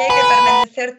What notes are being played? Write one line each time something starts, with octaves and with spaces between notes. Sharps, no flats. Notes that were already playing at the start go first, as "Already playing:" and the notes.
Already playing: F#5 A#5
B4 G#5 B5
F#5 A#5